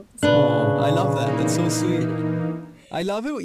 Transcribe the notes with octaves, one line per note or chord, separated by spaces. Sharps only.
A#2 C#3 D4 B4 F#6
E3 A#3 D#4